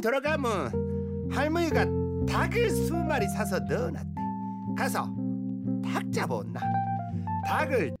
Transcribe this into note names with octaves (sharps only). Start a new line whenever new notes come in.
F2 D3 G3 A#3
F2 D3 G3 A#3 A#4
F2 C3 F3 C4
F2 C3 F3 C4 A4
D2 C3 G3 C4
D2 C3 G3 C4 A#4
F5
D#5
F2 D#3 G3 F5
F2 D#3 G3
A2 G3 C4 A5
A2 G3 C4
A#2 G3 C4
A#2 G3 C4
A2 F3 A#3
A2 F3 A#3 G5
G5
G5
F5
G2 F3 A#3
A5
G5
G2 F3 A#3 C5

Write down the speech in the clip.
돌아가면 할머니가 닭을 수 마리 사서 넣어놨대. 가서 닭 잡아온나. 닭을